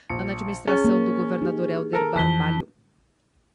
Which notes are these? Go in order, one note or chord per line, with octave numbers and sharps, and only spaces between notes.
A#1 C#7
C#4 G#4
A#3
D#4 G4
A4 A#4
F2 E3 F3 A5 B6 G7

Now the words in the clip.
na administração do governador Helder Barbalho.